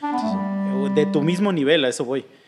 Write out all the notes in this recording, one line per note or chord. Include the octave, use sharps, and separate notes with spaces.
D4
B3
A3
G3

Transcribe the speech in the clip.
Sí, sí. de tu mismo nivel, a eso voy.